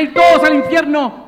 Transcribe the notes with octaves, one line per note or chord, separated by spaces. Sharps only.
C5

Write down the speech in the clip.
ir todos al infierno